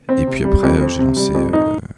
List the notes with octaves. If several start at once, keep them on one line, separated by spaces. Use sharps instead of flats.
C4
C3
G3
F2
C4
C3
G3
F2
D#4